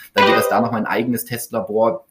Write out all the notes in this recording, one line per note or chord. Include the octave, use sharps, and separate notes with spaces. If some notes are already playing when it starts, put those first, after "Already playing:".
G4 B4 C5 D#5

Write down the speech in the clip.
Da geht das da nochmal ein eigenes Testlabor.